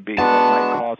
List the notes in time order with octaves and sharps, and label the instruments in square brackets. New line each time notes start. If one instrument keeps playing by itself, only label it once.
[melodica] G#3 D4 F#4 [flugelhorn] B3 [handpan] F#5 [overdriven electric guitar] A5